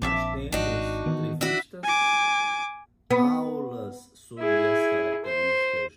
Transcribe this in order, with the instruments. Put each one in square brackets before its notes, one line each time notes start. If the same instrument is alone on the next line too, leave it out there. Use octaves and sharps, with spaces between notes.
[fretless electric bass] A#1 F3 C4 [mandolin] E5 A5 D6
[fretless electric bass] G#1 [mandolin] D4 [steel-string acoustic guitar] D#4 F#4
[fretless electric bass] D#3 E3 B3
[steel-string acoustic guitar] D4 E4 F#4 [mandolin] E5
[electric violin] G#5 D6
[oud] B3
[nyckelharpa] E4 G#4
C5